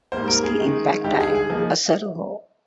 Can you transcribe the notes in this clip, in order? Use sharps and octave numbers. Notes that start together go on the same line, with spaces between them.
G#2 G3 A#3 C5
A#4
G#4
D#3 G#3 D#4
G2 D3 G#3 D#4 G4
G#4
G#4
F3 A#3 D#4 G#4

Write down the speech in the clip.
उसकी इम्पैक्ट आए, असर हो,